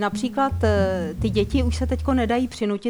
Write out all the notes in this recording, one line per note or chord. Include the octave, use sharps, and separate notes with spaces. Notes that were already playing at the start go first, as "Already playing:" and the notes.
G#3
F2
F#3 G#3 A#3 B3
C#2 A2
D#2